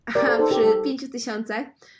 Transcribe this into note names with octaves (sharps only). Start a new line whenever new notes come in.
G4 A#4 D5
A4 C5
D#4 A4 C5
G4 A#4
G3 A4